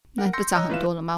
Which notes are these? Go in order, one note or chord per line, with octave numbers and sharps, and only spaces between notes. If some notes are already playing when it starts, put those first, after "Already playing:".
A#4 F#5
C6 E6 G6 A#6 C#7
C#5 D#5 A#5 E6 F#6
E3 F4 B4 E5 F5 E7